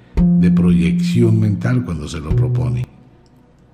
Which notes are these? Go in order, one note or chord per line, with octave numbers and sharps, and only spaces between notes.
F3
B2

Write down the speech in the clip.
de proyección mental cuando se lo propone.